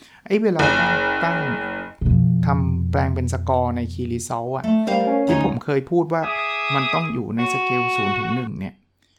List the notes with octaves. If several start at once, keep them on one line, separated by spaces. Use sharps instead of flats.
F#1
F2 B2
A3
G3 A#4 C5 F5
C#4
D2 D#4 C#5
G#4 E5 D6 D#6
F#4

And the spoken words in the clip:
ไอ้เวลาตั้งตั้ง ทำแปลงเป็นสกอร์ใน Key Result อะ ที่ผมเคยพูดว่า มันต้องอยู่ในสเกล0ถึง1เนี่ย